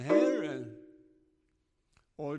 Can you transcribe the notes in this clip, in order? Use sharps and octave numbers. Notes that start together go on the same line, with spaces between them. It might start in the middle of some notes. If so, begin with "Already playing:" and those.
D#4 E4 F#4 A#4 D5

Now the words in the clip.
hair? And, or